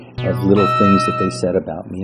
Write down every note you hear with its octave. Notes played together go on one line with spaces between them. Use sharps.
B2
D#5 E6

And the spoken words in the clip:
of little things that they said about me.